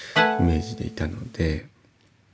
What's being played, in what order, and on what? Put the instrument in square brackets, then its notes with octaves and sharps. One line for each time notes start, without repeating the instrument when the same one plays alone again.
[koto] A3 B4 F#5 G#5 A5